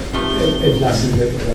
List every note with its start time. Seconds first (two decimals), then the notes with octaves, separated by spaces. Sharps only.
0.13 C3 F3 A3 D#4 F4 G4 G7